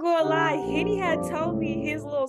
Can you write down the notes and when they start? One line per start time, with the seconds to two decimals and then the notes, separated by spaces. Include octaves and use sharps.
0.22 D3 G4 G#4 F#5 A#5
0.64 A#1 G4
1.03 G1 F2 D3 F3 D5
1.39 C#2 A2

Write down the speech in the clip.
gonna lie, Henny had told me his little